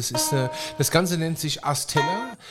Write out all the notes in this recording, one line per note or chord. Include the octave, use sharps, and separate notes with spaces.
D#4
F4 A#4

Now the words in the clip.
Es ist eine, das Ganze nennt sich Astella